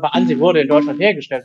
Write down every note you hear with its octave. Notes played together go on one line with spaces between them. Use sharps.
B3
D4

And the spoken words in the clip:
mal ansieht, wurde in Deutschland hergestellt,